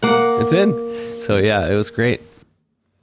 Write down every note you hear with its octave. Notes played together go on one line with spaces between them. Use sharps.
A#3 F#5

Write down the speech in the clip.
it's in. So yeah, it was great.